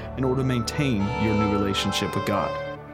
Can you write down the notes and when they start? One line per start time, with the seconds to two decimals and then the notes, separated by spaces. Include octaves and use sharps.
0.24 E6
0.64 D#3 B4
1.00 B3 A4 A#4 E6
1.77 G3 C5 G#5
2.14 C#5 C6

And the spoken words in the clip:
in order to maintain your new relationship with God.